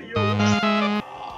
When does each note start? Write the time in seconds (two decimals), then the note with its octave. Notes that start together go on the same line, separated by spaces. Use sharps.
0.16 G#2 D#5
0.39 G#3 F5
0.52 F5
0.63 G#3 E5
0.82 D5